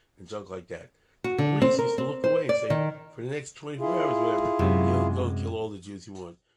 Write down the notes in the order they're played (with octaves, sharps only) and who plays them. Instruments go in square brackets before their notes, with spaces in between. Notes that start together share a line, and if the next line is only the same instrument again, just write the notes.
[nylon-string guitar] F#4
D3
C4
A#4
C4
C5
D5
D#3
[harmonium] E4 F4 G#4
[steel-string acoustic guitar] F#2 C3 G#3